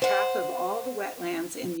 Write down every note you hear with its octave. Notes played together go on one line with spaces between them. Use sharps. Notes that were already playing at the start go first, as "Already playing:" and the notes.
C5 F#5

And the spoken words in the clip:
half of all the wetlands in the